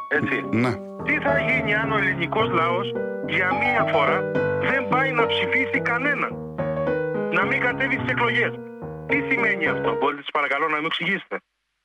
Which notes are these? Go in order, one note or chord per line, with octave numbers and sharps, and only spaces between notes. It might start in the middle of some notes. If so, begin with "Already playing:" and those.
Already playing: C#6
C#3
G3
G3
E1
D#2 E5
C#3
C#2
C#2
B2 A#4
A#3
G3 B4
G1
G2 G#5
G5
D#3 E5
E5
G3 B4
G1 B4
G2
D#3
G2 A#4
G2
E3 B4
A#3
D#2
D#2 C#5
C#5
D#3 B4
G#3
C#2
C#2
B2
A#3
A#3
D#2
C#3 A#4
G3
C#2 B4
A#4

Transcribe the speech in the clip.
Έτσι. Ναι. Τι θα γίνει αν ο ελληνικός λαός για μία φορά δεν πάει να ψηφίσει κανέναν; Να μην κατέβει στις εκλογές. Τι σημαίνει αυτό, μπορείτε παρακαλώ να μου εξηγήσετε.